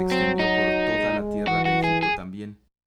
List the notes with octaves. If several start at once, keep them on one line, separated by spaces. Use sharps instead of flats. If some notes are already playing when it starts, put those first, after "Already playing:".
Already playing: F#3
C4
D#4
G#3
E3 F#4
F#4
G#4
G#4